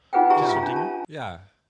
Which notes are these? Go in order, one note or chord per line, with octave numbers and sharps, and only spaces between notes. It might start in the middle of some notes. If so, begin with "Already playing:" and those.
D#4 F4 G#4 B4 F#5 G5
G4 G#4 E5 G#5 A#5 C#6
F4 F5 A#5
C#4 D4
A5